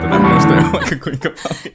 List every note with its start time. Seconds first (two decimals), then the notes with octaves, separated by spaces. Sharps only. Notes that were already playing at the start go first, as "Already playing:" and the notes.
Already playing: E2
0.09 C#3 G3 D4 B5
0.24 E2 A5 C#6
0.40 D3 A3 E4